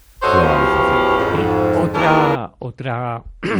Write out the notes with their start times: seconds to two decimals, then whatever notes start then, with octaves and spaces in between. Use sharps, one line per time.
0.22 F#4 A4 C5 C#5 D#5 E5
0.41 E2 B2 F3 C#4 G4 F5
1.18 F2 G#2
1.93 D#2 E3 D4 G#4 A#4